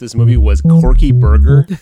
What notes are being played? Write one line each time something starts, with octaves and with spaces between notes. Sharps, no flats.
A#2
C2
E3
D#1
B2
C#2
C#3